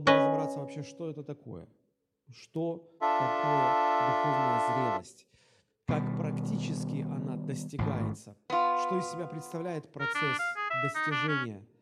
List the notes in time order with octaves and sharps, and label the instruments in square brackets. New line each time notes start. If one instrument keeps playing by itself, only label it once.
[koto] C#4 B4 D#5
[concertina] D4 F4 A4 E5
[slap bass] B2 D#3 G3
A1 G#2 D#3 A3
[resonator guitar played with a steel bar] B3 F4
[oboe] A#4
D4
F5
G#4
E5
D#4
D4
C#4